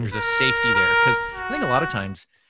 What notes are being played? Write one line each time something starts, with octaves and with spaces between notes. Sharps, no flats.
A#4
A#4
F#4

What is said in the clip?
There's a safety there. Cause I think a lot of times